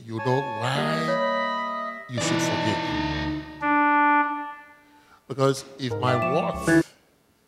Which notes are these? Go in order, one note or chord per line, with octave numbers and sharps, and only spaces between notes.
C#5 G#5 A5
G3 A#3 G#4 D#5 E5
C#5 B5
B2 E3 D#4 D5
D2
D4
G#2 A#4
E5 G5 D6 A6
F3 C#6 E7
C#2
D#3 E3 F#6 G#6 A6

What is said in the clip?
You know why you should forgive. Because if my worth,